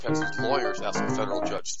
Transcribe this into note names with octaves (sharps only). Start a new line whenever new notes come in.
D#3
G6
C3
F#4
D5
F#1
G#1
C3
D#4
A1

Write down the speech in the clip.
Pence's lawyers, asked a federal judge